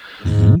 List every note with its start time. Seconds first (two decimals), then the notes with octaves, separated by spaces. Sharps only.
0.23 G#2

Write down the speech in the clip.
mhm.